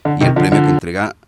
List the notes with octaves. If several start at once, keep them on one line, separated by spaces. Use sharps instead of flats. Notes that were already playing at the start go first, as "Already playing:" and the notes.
D3
C3 D#3
D3 F3
D3 F3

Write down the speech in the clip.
y el premio que entrega